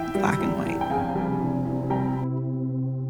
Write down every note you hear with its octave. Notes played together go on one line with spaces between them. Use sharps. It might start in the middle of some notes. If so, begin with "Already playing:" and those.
Already playing: E3 E5 G5
G3
E2
E2
G5
C#3 F5 G#5
G3
E2
E2
G3 G5 A#5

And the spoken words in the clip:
black and white.